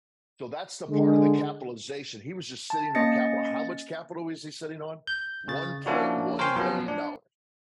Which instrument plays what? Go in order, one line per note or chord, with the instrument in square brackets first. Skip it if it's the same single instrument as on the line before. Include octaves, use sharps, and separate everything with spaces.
[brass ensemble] D3 G#3
[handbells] A5
A#3 C#4 D#5 A6 A#6 C#7
[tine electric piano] G6
C#3 A6
F3 A#3 C#4 D4 E4 F#4
A#4 C5 C#5 G5 G#5 C6
F3 F#3 B3 C#4
D4